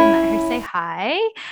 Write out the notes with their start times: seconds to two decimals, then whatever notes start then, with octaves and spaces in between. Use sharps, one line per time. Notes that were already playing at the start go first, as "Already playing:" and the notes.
Already playing: C#4 E4